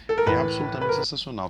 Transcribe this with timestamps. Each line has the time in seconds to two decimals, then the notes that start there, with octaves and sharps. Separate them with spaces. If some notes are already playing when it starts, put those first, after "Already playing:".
0.09 A4
0.18 A#4
0.27 A2 E3 B4
0.81 B4
0.89 A#4